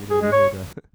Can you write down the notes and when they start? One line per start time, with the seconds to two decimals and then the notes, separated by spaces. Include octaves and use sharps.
0.10 G#4
0.21 G#3
0.32 C#5